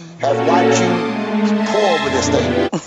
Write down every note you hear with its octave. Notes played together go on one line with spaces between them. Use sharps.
A#2 A#3 C#4 F#4 A4
A5 C6 D6 D#6
G#3 A3
E5 G#5 A5 C6 G#6 A#6
F2 A#2 C#3 D4
B3 E4 F4 G4 B4 G5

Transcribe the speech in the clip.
have watched you pour over this thing.